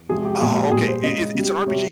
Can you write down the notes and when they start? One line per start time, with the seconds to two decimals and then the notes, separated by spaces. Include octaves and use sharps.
0.09 C3 F3 G#3 G#4
0.25 G4
0.41 A#2 F3 G#3 G#4
0.57 G4
0.72 A#2 G3 G#4
0.88 C5
1.03 C#3 G#3 D#5
1.35 C#3 G3
1.66 C3 C#5
1.70 G3